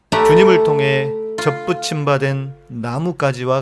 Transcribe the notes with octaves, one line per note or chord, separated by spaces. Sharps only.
A3 G4 B4 D5 E5 A#5
F4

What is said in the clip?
주님을 통해 접붙임 받은 나뭇가지와